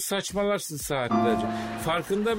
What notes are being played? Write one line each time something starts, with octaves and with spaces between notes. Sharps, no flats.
A2 F4 D6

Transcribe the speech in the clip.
saçmalarsın saatlerce. Farkında